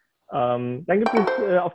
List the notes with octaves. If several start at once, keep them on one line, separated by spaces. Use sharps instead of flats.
G5
F#4
C5